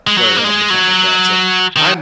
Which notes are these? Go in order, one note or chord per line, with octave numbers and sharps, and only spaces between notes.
G#3
F#3
A#3
G#3
F#3
D#3